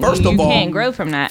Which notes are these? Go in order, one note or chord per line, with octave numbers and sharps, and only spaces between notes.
C3
G2
G3
E3
D#3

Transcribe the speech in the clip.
First you of all, you can't grow from that.